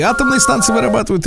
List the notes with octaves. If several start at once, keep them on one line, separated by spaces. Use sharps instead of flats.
G4 C5 C#6 F6
G4 C5 D#5 G5